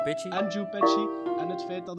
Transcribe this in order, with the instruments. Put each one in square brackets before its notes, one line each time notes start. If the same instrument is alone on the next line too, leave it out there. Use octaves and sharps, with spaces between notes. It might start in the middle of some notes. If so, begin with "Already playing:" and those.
Already playing: [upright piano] E5
D5
[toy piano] E4 A#4 D5 F5 C#6 [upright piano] G4
[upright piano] F4